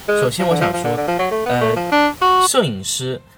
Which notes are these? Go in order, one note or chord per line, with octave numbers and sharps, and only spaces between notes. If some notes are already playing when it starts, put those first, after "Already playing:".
G#3
F3
D3
F3
F3
D3
D3
F3
F#3
A3
B3
A3
F3
D4
F#4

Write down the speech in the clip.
首先，我想说，呃，摄影师